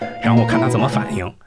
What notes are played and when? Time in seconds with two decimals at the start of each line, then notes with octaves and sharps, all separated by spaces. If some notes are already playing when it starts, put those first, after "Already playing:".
0.01 F5
0.24 A#2
0.37 A#4
0.52 E4
0.64 B2
0.79 C#3
0.93 G#3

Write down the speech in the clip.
然后我看他怎么反应，